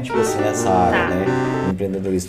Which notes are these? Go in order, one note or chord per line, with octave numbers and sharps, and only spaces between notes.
A#4
A3 F#4 A4
D#4 G4
D4 F#4
A#2
C4 D#4
D4 F#4
G4
C3 D4 F#4
D#4 G4
A4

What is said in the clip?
Tipo assim, nessa área, Tá. né? Do empreendedorismo.